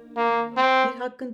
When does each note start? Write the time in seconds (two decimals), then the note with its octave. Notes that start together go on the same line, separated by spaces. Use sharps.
0.17 A#3
0.57 C4